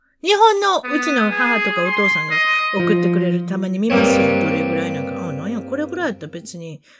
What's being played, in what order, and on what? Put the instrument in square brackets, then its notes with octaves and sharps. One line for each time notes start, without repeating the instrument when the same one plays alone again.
[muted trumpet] B3
G#4
C6
D#5
[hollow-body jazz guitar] F3
[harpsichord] G2 G3 A#3 C4 C#5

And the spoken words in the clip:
日本のうちの母とかお父さんが送ってくれるたまに見ますやん。どれぐらいなんか。あ、なんや、これぐらいだったら別に、